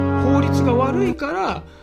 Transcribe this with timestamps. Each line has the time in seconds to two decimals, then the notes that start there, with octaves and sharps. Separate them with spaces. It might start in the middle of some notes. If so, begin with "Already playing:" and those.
Already playing: F#2 C#3 C#4
0.72 B3